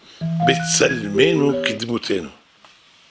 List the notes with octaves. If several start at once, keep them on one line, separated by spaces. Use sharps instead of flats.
E3
F5
F#6
G#6
G4
B3
C#5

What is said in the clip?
בצלמנו כדמותנו.